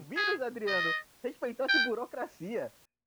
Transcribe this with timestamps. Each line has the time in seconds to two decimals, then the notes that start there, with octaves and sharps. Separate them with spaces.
0.17 G#4
0.67 D#5
1.69 G5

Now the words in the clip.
vírus, Adriano, respeitasse burocracia.